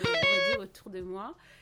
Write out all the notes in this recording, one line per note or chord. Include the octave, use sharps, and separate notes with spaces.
A#4
E5
C#5